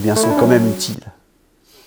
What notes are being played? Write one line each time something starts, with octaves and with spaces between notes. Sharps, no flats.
A3
E4
D4
C#4
F#3